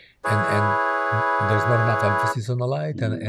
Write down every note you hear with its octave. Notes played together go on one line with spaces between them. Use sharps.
E4 G#4 B4 C#5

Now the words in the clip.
and and there's not enough emphasis on the light and, Mm.